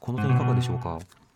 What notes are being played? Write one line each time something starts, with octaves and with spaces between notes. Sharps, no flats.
G#2
B2
B2